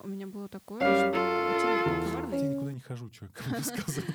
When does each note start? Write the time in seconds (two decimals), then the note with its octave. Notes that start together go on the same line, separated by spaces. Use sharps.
0.80 F#2 G3 C#5 F5
1.13 F4 A4
1.86 E2
2.32 C#4